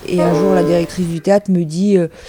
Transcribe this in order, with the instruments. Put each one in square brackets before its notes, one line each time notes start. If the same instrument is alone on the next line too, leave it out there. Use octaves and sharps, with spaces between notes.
[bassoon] D#4
A#2
D3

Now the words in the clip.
Et un jour, la directrice du théâtre me dit euh,